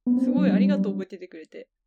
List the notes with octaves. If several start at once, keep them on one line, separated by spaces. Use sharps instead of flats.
B3
C4
D4
F#3
G3